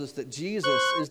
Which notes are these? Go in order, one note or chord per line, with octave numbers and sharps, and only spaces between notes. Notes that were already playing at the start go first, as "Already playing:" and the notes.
C5 C#6 F#6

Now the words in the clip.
us that Jesus is